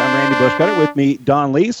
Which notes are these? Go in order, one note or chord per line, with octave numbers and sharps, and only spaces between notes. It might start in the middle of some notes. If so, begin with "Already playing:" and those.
Already playing: D4 C5
D4
D4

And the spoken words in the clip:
I'm Randy Bushcutter with me, Don Leese.